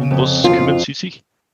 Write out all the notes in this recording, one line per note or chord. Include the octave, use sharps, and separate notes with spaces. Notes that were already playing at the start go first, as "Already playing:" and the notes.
Already playing: C#3
F2
F2 F4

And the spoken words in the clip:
Um was kümmern Sie sich?